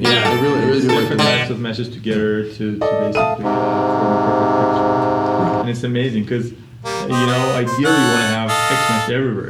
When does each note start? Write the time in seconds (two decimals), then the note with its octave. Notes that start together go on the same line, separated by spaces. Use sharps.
0.04 A#3
0.25 A4
0.89 A4
1.19 D3
2.81 A4 D5 D#5
3.15 A4 E5 F5 A5 D#6 D#7
3.43 G#2 C3
6.85 G3 A#3
7.11 G4 C5 D#5
7.27 B3 D#5
7.66 C5
7.85 A4 C#5 F#5
8.49 A4 D#5 F5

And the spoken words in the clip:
Yeah, I really I really do like different name. types of meshes together to to basically uh, form a perfect picture, right and it's amazing because. You know, ideally, you want to have hex mesh everywhere.